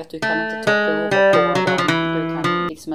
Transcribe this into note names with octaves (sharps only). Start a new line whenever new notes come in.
A3
G#3
G3
F3
F#3
F#3
F3
E3
F3